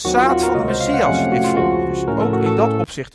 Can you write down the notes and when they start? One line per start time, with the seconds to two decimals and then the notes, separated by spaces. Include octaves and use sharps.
0.04 D#2 D#3 F#3 C4 F#4
0.17 F4
0.29 F#4
0.43 A#4
0.55 C#2 C3 F#3 D#5
0.68 C5
0.81 F5
0.94 F#5
1.06 F2 C3 F3 A3 C#4 F#5
1.18 F5
1.32 F#4
1.44 F4
1.57 C#2 C#3 F3 F#4
2.08 A2 A3 C#4 A#4
2.20 A4
2.33 F#4
2.46 A4
2.58 A2 A3 C#4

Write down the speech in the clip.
zaad van de Messias, dit volk. Dus ook in dat opzicht